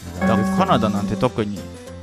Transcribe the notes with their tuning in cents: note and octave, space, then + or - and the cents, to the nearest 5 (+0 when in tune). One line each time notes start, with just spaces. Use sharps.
G3 -35 C#5 +0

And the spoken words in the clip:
意外ですよだからカナダなんて特に